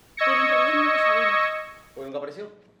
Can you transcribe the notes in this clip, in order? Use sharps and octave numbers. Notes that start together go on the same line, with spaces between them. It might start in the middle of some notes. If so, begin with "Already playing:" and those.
D#5 C#6 E6 G#6 A#6 C#7